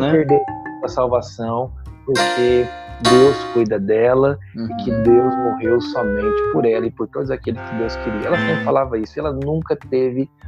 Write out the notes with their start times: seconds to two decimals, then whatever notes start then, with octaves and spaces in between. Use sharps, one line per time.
0.09 C#5
0.29 G5
0.48 D#4
0.66 D#4
0.83 F4
2.16 D4 F4 A#4 C5
3.05 C#4 D#4 F4 F#4 A5
4.68 A#3
4.89 C#5
5.07 C4
5.64 B4
5.78 D4
5.94 B4
6.22 G#4
6.55 A#3
6.71 F#4
7.56 C3 F3
8.32 E2 A2 B3 C4 A6